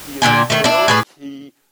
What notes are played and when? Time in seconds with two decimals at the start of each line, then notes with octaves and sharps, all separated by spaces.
0.22 A#2 D3 G5 G#5
0.50 D#3 A3
0.64 D4 E4
0.88 A2 G#4 B4